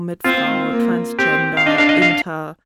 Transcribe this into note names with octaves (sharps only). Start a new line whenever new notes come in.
C4 F4
A#3
C4 G4
F5
D4 D#5
F5
D#5
F5